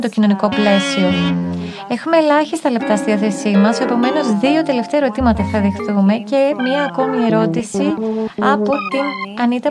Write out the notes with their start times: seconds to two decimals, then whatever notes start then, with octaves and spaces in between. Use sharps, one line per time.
0.53 C#4
1.06 F2
2.80 C4 C#4 D#4 C#5
3.54 A4 A#4 C#5 D#5
3.80 C#4 E4 F#4
4.03 C#4 D#4 G4 C5 D6
4.44 C#4 E4 F#4 F5 A5
5.20 D#2
5.38 F#2 G#3 C4 A#5 C#7
5.79 A#3 G#4 D6 C7
6.59 G5
7.00 A4
7.29 E3
7.74 G3
7.97 A3
8.38 G#3
8.73 D#6
8.91 C6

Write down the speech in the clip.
το κοινωνικό πλαίσιο. Έχουμε ελάχιστα λεπτά στη διάθεσή μας, επομένως δύο τελευταία ερωτήματα θα δεχτούμε και μία ακόμη ερώτηση από την Ανίτα